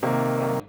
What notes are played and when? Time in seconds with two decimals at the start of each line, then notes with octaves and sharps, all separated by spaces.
0.03 C3 D#3 A#3